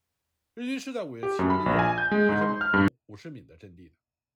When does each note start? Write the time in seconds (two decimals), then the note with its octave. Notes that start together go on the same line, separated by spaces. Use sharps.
1.23 G4
1.39 F#2
1.50 B5
1.66 A#1
1.79 G#5
1.98 G6
2.11 G#3
2.29 G#2
2.41 C6
2.61 F6
2.74 G2